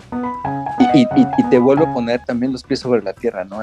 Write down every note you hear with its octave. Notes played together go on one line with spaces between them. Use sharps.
B3
B5
C#3 G#5
G#5
B3 F#5
D#5
C#3 F#5
G#5
B3
B5
C#3 G#5